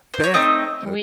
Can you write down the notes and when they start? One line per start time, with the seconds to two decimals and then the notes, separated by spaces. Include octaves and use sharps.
0.14 C5
0.24 C#5
0.34 A3 C4 D#4 D#5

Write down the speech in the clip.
euh, Oui.